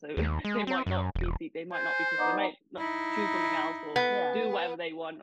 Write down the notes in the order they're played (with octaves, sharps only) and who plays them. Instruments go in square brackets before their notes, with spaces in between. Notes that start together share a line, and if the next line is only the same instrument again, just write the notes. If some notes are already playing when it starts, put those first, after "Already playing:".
[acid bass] D#2
G#3
C4
F#2
E1
[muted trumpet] C5 [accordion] G#5
[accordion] B3 D#4 D5
[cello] D#4 E4
[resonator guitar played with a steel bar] B3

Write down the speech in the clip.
So they might not be Sikh, they might not be Christian, they might not choose something else or yeah. do whatever they want.